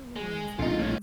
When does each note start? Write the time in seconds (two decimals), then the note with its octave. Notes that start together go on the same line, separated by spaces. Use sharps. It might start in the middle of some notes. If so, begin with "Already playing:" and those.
0.16 G#3
0.59 A#1 D3 C4 D#4 F4
0.79 A2 D4 C#5